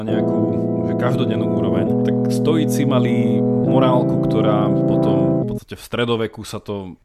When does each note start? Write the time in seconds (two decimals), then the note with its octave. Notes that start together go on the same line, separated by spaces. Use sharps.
0.08 A#2 F3 G#3 B3 E4
1.87 B2 G#3 B3
3.65 C#3 E3 G3 C4 E4
5.42 B2 G#3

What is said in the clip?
nejakú že každodennú úroveň, tak stojíci mali morálku, ktorá potom v podstate v stredoveku sa to